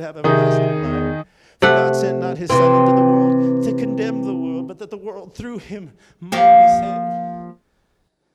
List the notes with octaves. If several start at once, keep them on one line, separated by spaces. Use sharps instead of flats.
C3 D#3 D#4 G#4
E2
C3 A3 F#5
C3 E3 C4
F3 A#3 G4